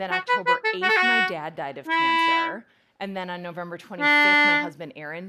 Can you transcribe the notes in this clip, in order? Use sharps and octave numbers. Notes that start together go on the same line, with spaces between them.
F#4
B4
B4
A4
F#4
A4
F#4
E4
D4